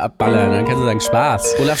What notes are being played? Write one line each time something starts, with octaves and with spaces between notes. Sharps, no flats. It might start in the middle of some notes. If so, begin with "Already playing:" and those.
A3
G#3 A#3 F#5
B5
D5
A#4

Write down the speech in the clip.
abballern. Dann kannst du sagen, Spaß. Olaf